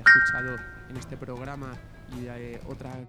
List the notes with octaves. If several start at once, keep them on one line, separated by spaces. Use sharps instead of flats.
F6 G6 A#6